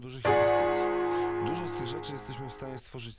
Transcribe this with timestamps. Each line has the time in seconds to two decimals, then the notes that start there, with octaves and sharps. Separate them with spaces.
0.25 G#1 F4 G#4 D5 F#5